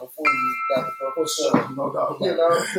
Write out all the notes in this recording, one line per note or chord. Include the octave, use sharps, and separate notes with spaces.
E6 C7 D7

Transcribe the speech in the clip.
before you got the grow for facility. sure, no doubt You know,